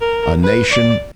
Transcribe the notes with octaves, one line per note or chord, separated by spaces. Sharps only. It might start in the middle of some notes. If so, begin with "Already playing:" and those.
Already playing: A#4
B4
D5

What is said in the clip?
A nation